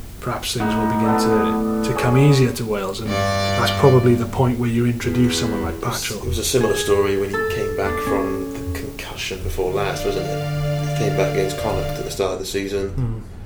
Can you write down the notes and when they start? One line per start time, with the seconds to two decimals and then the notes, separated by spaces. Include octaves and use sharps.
0.60 A2 D#4 F#5
1.03 B3 A4 D5
1.95 G#4 C#5
3.06 G2 D5
5.03 E2
6.61 G#4
7.33 A4
7.85 D4
8.06 C#4
9.61 D3 D5 F5